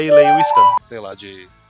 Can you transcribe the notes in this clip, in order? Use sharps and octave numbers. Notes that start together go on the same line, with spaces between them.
D5
G5
A5
A5
B5